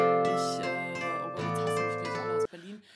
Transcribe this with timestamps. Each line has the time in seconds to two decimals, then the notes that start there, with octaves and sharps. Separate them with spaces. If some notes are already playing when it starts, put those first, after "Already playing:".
Already playing: C3 F3 C4 F4 A4 C5 D5
0.25 E5
0.63 C5
0.95 C5
1.01 D5
1.37 A2 E3 B3 F4 D5
1.67 D5
1.77 C5
2.05 B4
2.15 A4